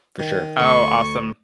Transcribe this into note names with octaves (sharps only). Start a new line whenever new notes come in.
D#3
D2 C#6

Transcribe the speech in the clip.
For sure. Oh, awesome.